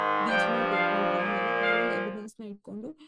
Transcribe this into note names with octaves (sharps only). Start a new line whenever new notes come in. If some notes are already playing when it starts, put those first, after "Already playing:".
Already playing: G#2 D#3
G2 F3 G5
F5
A#2 F3
F5